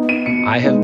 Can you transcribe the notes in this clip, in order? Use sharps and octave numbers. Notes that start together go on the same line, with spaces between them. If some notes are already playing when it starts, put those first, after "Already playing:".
Already playing: B3 D#4
D#7
B2 C#7
G#3 B3 D#4